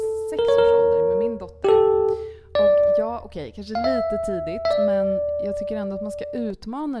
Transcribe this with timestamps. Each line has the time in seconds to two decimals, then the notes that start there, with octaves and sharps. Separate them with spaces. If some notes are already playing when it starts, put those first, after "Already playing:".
Already playing: A4
0.39 A#4
0.48 C#5
0.58 A#4
1.64 G4
1.69 A4
2.55 D5
3.75 F5
3.84 E5
4.65 E5
4.71 D5